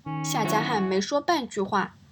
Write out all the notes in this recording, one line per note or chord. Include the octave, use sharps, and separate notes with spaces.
D#3 C#4
E3 F#3 E4 F#4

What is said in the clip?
夏家汉没说半句话，